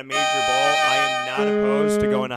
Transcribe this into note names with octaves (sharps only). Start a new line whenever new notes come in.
D#5 G5
G#3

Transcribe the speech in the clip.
a major bowl, I am not opposed to going to